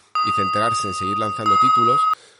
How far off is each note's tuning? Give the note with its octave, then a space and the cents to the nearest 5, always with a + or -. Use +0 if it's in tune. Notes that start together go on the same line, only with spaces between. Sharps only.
D#6 +5
D#6 +35